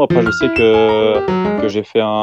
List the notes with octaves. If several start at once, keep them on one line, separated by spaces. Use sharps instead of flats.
F3
F6
E4
E7
G#5
A#5
A#3
G4
F#3
G#3
D4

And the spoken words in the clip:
Après, je sais que, que j'ai fait un,